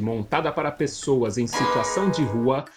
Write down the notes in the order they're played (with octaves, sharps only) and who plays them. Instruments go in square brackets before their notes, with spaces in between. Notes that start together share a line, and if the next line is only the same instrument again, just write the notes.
[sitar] A#3 D#4 G#4 [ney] B4 [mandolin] G#5 B5 C6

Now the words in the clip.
montada para pessoas em situação de rua